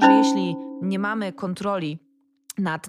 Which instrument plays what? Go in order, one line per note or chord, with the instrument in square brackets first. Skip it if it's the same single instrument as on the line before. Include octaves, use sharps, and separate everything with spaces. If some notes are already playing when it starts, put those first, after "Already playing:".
[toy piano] C#4 D#4 E4 C5 B5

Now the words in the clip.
że jeśli nie mamy kontroli nad